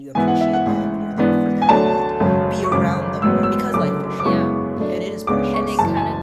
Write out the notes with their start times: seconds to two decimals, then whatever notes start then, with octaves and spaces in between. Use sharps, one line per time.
0.15 G#2 E3 B3 E4 G#5
0.28 F#5
0.41 E5
0.53 F#5
0.66 A1 G#2 E3
1.18 G#2 E3 B3 D4
1.62 G#5
1.69 D2 D3 F#3 A3 D4 A5
2.20 G#1 F#2 C#3 F#3
2.64 C#6
2.72 G#1 F#2 C#3 D6
3.22 A1 G#2 F#3 B3 E6
3.43 E6
3.74 F#1 F#2 D3 D6
4.20 D6
4.25 F#2 C#3 G#3 B3 E4 C#6
4.77 A2 F#3 A3 D4
5.27 C#2 C#3 G#3 B3 D4 D6
5.54 C#6
5.79 F#1 F#2 E3 A5
5.97 G#5